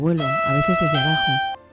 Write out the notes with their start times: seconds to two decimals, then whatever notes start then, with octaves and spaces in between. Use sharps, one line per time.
0.19 E5
0.95 G5